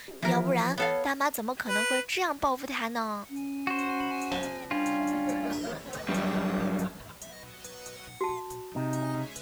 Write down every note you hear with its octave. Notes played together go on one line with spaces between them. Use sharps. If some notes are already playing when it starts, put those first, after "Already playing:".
E3 F3 A#4
B3 A4 C#5 F5
B4
C#4
F#4 C5
G3 C#4 D4 F4
F#2 G3
F#4 A5
C3 D#4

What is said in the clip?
要不然大妈怎么可能会这样报复他呢？